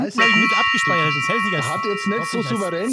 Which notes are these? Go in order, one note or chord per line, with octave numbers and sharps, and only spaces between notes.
C#6 E6 A#6 B6 D7 F7